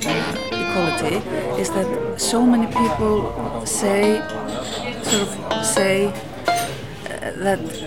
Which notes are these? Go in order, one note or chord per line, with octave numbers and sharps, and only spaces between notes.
E2
C5
F4
F#3
B2
E4
B3
A#4
C3
A3
B5
D#4
A3
C#5
F5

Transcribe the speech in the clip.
uh, equality is that so many people say sort of say that